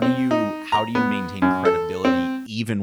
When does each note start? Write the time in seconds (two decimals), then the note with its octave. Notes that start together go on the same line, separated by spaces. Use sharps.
0.02 C4
0.31 D#4
0.72 A#5
0.95 B3
1.42 F#2
1.65 A4
2.05 C4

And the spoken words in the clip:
do you how do you maintain credibility even